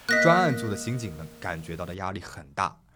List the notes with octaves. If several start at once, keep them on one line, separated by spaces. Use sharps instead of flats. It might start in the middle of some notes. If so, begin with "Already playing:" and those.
A#3 D#5 F#6 A#6 B6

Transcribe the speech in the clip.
专案组的刑警们感觉到的压力很大。